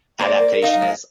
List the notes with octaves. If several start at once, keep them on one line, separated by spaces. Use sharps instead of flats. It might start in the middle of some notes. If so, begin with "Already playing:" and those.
A#3 C5 D5
A#4
D#4 A#4 F5
G#3